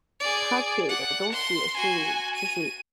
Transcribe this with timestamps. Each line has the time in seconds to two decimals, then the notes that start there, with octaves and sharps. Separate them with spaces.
0.20 G#4 D5
0.89 F#5
1.33 C6
1.77 F#4 G#5
2.35 D#7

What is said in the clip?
他给的东西也是就是